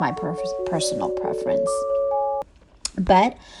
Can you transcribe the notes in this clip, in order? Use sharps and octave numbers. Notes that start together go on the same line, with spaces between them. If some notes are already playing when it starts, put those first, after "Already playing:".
Already playing: F#5 C#6
A4
C#5
F#4
D5
F#4
A4
C#5
D6
C#5
G#5